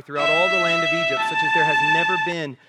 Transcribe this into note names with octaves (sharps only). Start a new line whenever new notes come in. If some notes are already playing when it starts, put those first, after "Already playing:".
E5
A5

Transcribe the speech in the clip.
throughout all the land of Egypt, such as there has never been,